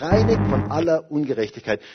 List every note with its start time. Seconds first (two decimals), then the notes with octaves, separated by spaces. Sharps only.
0.12 G1 G#2 G3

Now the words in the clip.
reinigt von aller Ungerechtigkeit.